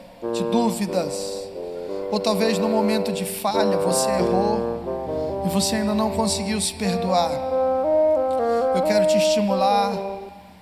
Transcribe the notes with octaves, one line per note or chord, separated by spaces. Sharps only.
A#2
G2
F2
G2
G2
C3
A#2
C3
D#3
G3
A#3
C4
C4
C4
D#4
C4
A#3
C4
D#4
C4
A#3
G3